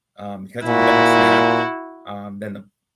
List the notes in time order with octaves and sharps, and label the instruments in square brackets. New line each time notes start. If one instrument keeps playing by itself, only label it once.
[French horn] A#2 [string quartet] E4 F#4